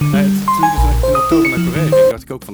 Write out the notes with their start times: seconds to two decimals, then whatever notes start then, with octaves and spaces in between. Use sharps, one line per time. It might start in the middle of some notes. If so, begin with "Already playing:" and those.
0.01 D3
0.14 G3
0.48 C6
0.63 G#5
0.78 A#1
1.03 C5
1.15 D#6
1.32 E4
1.45 C#7
1.57 F3
1.76 D#3
1.92 C5